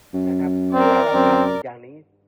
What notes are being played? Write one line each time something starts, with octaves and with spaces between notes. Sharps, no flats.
F#2
C4 A#4 D5
F#2 C4